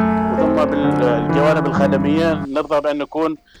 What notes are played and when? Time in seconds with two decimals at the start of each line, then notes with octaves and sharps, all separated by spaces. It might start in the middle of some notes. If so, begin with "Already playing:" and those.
Already playing: F#2 A3
0.38 C4
0.83 D3
1.29 E3
1.76 G2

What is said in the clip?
وثم بالجوانب الخدمية نرضى بان نكون